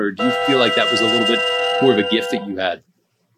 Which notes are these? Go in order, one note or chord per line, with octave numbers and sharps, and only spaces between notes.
B4 E5 F5 G5 F7